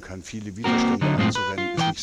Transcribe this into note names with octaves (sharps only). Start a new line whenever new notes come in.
A#3 C4 F#4 A#4
D3 F#3 D#4
F#2 A2 G#3 C4 F4
B4
F4
E3 C#5 G5